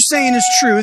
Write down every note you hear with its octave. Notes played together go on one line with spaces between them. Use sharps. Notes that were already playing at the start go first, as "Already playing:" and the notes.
F#5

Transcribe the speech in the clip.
saying is true,